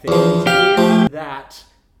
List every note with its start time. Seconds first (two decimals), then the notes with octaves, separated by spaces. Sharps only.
0.08 E2 F3
0.47 G4 F5
0.77 F3 A3